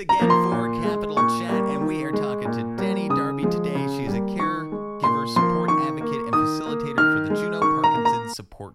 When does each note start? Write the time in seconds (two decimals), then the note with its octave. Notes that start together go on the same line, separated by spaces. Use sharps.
0.09 A#5
0.20 F3 A#3
0.30 C6
0.52 A#2
0.84 G#3
1.17 A#2 C#6
1.49 G3 A#3
1.81 D#3
2.13 G#3
2.45 A#2
2.78 G3 A#3
3.10 C#3 D#6
3.43 F3 G#3
3.75 C#3
4.07 G3 A#3
4.39 D#3 C#6
4.72 G#3
5.04 A#2 C6
5.36 F3 A#3 C6
5.68 D#3 C#6
6.01 A#3
6.33 D#3 D#6
6.66 A#3
6.98 D#3 F6
7.30 G#3
7.62 D#3 C#6
7.84 A#5
7.94 A#3
8.05 A#5